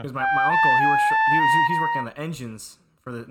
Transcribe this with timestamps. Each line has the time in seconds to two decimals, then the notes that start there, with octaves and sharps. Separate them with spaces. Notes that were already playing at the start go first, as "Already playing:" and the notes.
0.21 G5
0.50 A5
0.80 G#5
1.10 A5
1.40 A#5
1.69 A#5